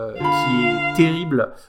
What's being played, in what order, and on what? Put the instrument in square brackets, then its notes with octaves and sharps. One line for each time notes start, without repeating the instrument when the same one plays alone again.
[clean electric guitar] D3 [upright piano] F4 B5 [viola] F5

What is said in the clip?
qui est terrible